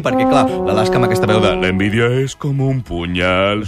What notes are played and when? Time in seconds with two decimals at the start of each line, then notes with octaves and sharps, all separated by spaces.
0.10 C4
0.49 F#3
1.27 F#3